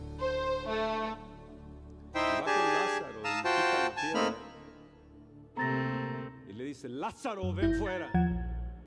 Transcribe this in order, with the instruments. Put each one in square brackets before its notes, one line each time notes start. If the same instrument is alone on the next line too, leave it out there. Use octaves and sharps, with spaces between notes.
[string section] C5
A3
[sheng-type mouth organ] D#4 E4 C5 E5 G5 C6
D4 G4 G#4 G#5 A5
F5 A5 A#5 D#6 E6
F4 F#4 C5 G5 A5
G#5 A5
A3 A#3 C4 D#4 B5 F6
[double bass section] C3 A#3 [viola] A3 C4 [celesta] A#5 A6 A#6
[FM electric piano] F#2
G1 E4 G6 A#6
A#5 A6
D#2 F3 F#5 G#6
A#1